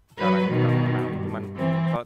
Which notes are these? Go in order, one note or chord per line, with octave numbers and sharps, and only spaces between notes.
F#3 B4
B2 D#3
G2
E3 C4